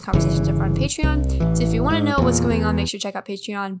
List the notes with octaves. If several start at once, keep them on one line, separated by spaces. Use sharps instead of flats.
G1 C#3 E3
C2
A1 E3
G#2
E2 A#2
E2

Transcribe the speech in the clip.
conversations over on Patreon. So if you want to know what's going on, make sure to check out Patreon.